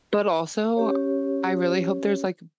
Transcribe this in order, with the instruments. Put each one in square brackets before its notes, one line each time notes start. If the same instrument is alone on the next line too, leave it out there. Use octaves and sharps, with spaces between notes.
[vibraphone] C#4 G4 C#5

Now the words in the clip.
But also, I really hope there's like